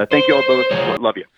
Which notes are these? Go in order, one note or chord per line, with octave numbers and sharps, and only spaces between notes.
C5
C5
C5
C#3 F3 G#3 C#5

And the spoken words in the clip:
uh, thank you all both. L- love you.